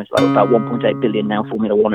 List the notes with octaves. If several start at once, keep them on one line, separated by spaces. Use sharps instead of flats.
C#3